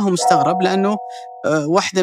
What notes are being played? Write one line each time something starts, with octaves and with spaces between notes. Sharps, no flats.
B4 D#5 F5 F#5 A#5